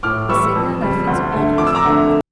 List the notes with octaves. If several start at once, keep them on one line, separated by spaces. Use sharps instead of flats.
A2 D6 F6
E3 G3 C#6 E6
F2
C#3 G3
D2
D3 A3
F2 D6
E6
A#5 D6
D3 A3